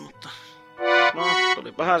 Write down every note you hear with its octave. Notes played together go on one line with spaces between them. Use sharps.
F4 B4 D5 F#5
F#4 B5 C#6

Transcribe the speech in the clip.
mutta no, tulipahan